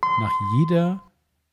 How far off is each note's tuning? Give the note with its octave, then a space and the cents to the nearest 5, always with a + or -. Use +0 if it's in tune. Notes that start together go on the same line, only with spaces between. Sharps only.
C6 -25